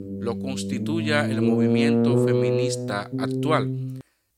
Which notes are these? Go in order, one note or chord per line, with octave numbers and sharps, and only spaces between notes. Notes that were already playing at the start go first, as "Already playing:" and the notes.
Already playing: G2
A2
A#2
B2
C3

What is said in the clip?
lo constituya el movimiento feminista actual,